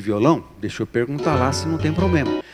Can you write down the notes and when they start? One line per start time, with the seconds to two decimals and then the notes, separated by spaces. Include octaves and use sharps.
1.18 B2 A4
1.33 F#2 C#3 G3
1.79 G2 G#3 D#5
1.98 F2 G3 B4 G5
2.26 C#4 D#4 F#4 B5